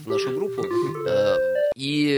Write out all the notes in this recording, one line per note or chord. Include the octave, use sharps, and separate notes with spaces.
G4
G4
F4
G4
A4
C5
D5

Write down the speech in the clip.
в нашу группу. А, И